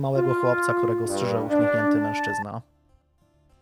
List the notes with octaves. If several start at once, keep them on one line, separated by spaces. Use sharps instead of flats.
F4
G2
D4
A5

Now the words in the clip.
małego chłopca, którego strzyże uśmiechnięty mężczyzna.